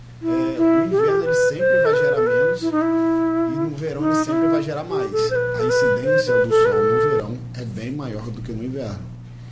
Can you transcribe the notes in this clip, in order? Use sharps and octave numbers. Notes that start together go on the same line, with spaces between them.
E4
E4
G4
A4
G4
B4
C5
A4
B4
A4
B4
E4
D#4
E4
D#4
D#4
E4
G4
A4
C5
B4
A4
B4
C5
B4
A4
B4
A4